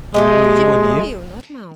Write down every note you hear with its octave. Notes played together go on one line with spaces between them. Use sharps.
G#3 A3 G4 D#5